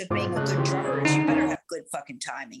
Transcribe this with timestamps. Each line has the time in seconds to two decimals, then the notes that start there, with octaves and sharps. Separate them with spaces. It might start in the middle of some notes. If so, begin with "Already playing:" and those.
0.10 G#2 B2 F4 D6
0.36 C#3 A3 D#5 F#6
0.57 E3 F4 G4
0.85 C4 G#4 D5
1.05 D3 D#4
1.28 E2 C#4 A#4